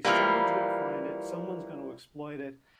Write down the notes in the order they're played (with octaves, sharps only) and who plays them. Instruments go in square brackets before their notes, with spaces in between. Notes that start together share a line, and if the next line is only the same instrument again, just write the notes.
[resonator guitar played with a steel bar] E3 F3 G3 A#3